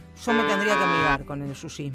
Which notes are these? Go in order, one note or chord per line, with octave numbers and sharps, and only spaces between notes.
D3
C#3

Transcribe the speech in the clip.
Yo me tendría que amigar con el yuyismo.